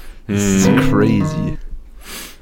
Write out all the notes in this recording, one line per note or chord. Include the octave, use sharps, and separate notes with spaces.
A2 D3 A#3 C4 B4
D#3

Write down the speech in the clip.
Das Mhm. ist crazy.